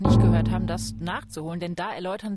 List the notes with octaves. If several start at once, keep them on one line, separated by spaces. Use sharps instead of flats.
G1 A2